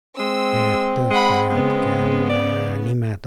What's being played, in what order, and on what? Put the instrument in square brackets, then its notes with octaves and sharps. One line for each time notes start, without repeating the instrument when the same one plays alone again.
[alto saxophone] G#3 [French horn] C4 [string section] E6
[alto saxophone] G#3 [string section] F#5 B5
[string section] C#3 B3 [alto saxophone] G#3
[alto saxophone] D5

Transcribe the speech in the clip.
need töötajad, kelle nimed